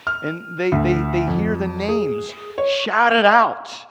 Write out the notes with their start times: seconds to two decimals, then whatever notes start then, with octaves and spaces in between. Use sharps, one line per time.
0.07 F6
0.72 D2
1.28 F2
1.89 G#4
2.58 C#5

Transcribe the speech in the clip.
And they, they, they hear the names shouted out